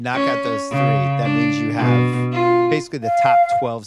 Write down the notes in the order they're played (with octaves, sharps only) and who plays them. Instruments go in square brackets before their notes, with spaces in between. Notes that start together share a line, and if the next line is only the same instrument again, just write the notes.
[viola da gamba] C#4
C#3
D4
B2
F4
[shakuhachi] F5